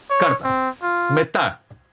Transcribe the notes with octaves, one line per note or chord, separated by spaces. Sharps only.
C#5
C4
F4